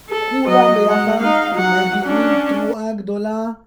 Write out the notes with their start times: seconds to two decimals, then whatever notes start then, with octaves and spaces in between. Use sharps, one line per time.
0.10 A4
0.46 F#3 D#5
0.87 G#3 F#5
1.19 D#4 F5
1.55 F#3 F#5
2.05 C#4 D4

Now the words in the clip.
כולם ביחד מריעים תרועה גדולה